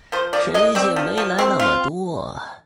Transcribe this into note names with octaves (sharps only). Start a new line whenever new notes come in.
F3 C5
F3 D5
G#3 D#5
C4 D5
F3
F3
C4
F4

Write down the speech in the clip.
神仙没来那么多，